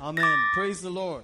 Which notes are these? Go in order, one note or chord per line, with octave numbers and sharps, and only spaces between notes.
D6 A6 A#6